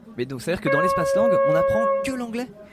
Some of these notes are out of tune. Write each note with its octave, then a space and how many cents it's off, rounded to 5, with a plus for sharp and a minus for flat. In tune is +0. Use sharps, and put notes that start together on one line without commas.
C#5 -20